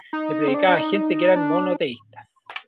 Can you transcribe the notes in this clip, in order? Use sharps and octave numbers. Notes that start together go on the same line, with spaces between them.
D#4
C4
D4
D4
D#4
D4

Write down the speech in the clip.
le predicaba a gente que eran monoteístas.